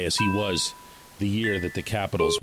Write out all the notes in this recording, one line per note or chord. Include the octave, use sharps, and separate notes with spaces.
B5 G6 E7
A6 B6
G#4 C6 D7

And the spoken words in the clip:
as he was the year that the Capitals